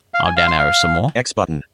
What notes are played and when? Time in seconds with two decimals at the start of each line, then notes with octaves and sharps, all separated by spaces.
0.14 F5
0.25 G#5
0.37 F5
0.48 C6
0.59 F5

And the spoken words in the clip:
I'll down arrow some more. X button.